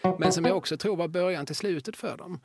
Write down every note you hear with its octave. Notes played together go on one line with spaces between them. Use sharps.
F#3 F#4
F#3 F#4
B3 B4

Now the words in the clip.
Men som jag också tror var början till slutet för dem.